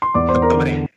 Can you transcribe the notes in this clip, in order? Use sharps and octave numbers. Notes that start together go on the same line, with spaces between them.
C6
E2 D5 D6
C5 C6
E2
A#4 A#5
D3